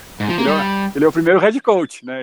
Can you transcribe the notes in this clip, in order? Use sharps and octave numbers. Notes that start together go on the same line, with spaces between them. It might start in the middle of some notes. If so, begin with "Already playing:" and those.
G#2
F3
A#3
G3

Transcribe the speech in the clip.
porque ele é, ele é o primeiro head coach, né?